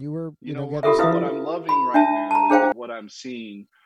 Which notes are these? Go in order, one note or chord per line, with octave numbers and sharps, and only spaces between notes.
F4 G4 A4 A#4 E5
E4 B4 F5 D#6
B5
D4 E5 A5
A5 A#5
D4 G#4 C5 F5 G5